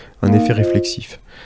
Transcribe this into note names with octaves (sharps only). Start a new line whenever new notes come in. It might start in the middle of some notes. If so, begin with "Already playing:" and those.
A#3 D#4 A#4 F5
F4 C5 D#5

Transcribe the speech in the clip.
un effet réflexif.